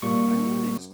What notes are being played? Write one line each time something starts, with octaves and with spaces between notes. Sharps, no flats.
A#2 G3 A#3 C#6